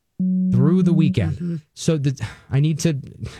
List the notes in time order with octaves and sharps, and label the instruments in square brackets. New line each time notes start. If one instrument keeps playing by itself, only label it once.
[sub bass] F#3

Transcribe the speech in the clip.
through the weekend. So the, I need to,